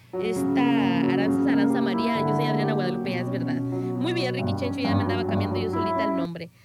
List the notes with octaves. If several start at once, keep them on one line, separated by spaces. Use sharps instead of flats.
F#3
C#3
A#3
C#3
F#3
C#3
A#3
G4
E4
D3
A#3
G4
F#3
B2
C#4
B2
F#3
B2
F#3
G2
C#4
G2
F#3
G2
F#3
E4
C#4